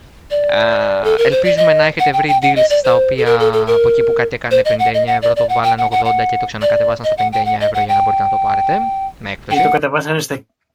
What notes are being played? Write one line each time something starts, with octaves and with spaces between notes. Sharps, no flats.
D5
A4
A#4
C5
D5
D#5
F#5
G5
G5
F#5
D#5
D5
C5
A4
A#4
A4
A4
A#4
C5
D#5
F#5
D#5
F#5
D5
D5
F#5
G5
F#5
F#5
F#5
D5
D#5
F#5
G5
F#5
D#5
F#5
G5
G5
F#5